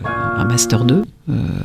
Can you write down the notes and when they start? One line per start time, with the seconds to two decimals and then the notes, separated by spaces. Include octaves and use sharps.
0.04 A#2 F5 G#5 C#6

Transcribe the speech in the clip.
un master 2, euh,